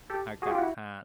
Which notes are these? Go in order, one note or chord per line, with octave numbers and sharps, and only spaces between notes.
G4 A4
F#4 G#4
F4 G4
E4 F#4